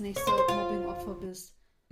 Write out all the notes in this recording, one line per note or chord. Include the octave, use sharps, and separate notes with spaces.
C#5
C5
C5
F4